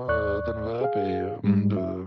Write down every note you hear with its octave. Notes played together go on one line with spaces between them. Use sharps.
D#2 D5 C#6 F#6
G#4 F5
G#2 G3 G#3
E5